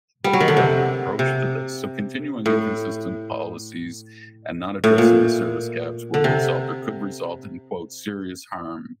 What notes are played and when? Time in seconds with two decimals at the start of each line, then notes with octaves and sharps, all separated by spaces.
0.24 G3
0.33 F#3
0.40 D#3
0.48 D3
0.57 C3
1.19 C3
2.46 A2
4.84 A2
4.98 A#2
6.14 D3
6.24 C3